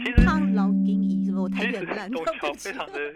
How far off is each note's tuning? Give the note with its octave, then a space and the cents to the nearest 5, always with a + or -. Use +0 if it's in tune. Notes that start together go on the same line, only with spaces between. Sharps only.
G3 -25 C4 +45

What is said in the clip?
汤老金姨什么，我太远了。董桥非常的